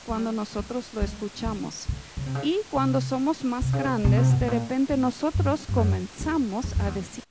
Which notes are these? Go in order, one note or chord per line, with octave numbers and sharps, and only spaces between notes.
G#3
G3
G#3
G#3
D#3
D3
C#3
C3
C#3
C3
C3
C#3
C3
B2
C3
B2
A2
A#2
A2
G2
G2
F#2
E2
E2
F2
E2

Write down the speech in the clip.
cuando nosotros lo escuchamos. Y cuando somos más grandes, de repente nosotros comenzamos a decir